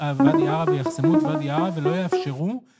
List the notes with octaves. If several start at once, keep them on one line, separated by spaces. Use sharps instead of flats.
C#4
D#4
E4
F#4
G#4
F#4
E4
E4
D#4
C#4
D#4
E4
F#4
F#4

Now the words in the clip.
ערה, ויחסמו את ואדי ערה ולא יאפשרו